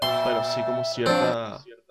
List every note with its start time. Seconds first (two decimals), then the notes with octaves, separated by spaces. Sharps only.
0.02 A#2 E5 C6
1.06 F3 C4 D4 C#5 A5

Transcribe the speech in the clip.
pero sí como cierta,